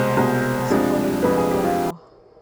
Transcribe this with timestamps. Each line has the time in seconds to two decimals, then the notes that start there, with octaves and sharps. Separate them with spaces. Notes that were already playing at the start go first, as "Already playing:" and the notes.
Already playing: C2 B2 G#3 C5
0.17 C2 B2 G#3
0.70 F2 C3 F3 G#3 D4
1.23 F2 C3 F3 G#3 B4
1.38 G#4
1.51 G4
1.64 F4